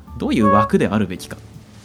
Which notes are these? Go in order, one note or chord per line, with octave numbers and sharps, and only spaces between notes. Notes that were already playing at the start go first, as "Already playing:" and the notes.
C#5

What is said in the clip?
どういう枠であるべきか